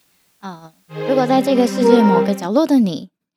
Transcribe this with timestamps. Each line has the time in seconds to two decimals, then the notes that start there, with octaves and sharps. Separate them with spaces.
0.88 D#3 G#4 C5
1.25 G3 C4
1.83 A#4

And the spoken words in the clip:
啊、呃，如果在这个世界某个角落的你，